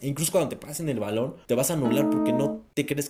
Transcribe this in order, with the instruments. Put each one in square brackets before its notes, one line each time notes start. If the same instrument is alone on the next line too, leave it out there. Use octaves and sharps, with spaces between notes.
[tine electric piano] A3 A4 [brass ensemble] D#4